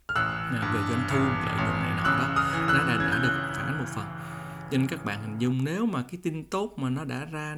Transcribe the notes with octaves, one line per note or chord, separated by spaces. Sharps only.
F6
A1 E6 F#6
G2
A1
A1
C#3 E6 F#6
D#6 F6
E3
E6 F#6
C#3 G#6
G6
F#6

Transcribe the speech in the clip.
à, về doanh thu lợi nhuận này nọ đó nó đã đã được phản ánh một phần cho nên các bạn hình dung nếu mà cái tin tốt mà nó đã ra